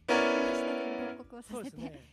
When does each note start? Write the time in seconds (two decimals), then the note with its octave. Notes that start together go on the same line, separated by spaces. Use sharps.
0.08 B3 C#4 E4 A#4 C#5 D5